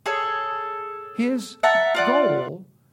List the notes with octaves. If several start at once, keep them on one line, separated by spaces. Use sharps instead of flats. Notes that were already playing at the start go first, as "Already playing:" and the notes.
G#4 A4 C#5
E5 F#5 A5 A#5
F4 D5 F#5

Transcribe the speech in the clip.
His goal